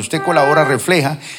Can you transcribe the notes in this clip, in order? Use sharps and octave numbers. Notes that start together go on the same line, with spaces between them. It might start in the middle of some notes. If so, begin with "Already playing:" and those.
G4